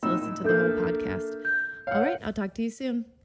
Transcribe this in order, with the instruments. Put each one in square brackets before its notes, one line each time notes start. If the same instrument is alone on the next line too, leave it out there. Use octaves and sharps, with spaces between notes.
[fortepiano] A2 D#4 E6
[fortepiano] A3 A#3 [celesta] D4 A4 G6
[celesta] G6
[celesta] C#5 [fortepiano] F5 F#5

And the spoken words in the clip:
to listen to the whole podcast. All right, I'll talk to you soon.